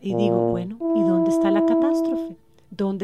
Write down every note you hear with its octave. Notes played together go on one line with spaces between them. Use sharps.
A#2
E4